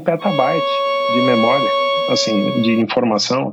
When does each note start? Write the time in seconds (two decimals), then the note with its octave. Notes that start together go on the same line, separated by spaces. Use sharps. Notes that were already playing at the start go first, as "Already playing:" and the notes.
0.21 C#5 C#6